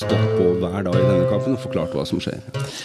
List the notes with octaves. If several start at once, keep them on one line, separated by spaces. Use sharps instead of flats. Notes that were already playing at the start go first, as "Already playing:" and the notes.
G#2
A2
C3
C#3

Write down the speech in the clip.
stått på hver dag i denne kampen og forklart hva som skjer.